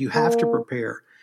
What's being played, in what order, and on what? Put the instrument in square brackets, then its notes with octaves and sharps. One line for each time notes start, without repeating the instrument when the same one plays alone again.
[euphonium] A#3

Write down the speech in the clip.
You have to prepare,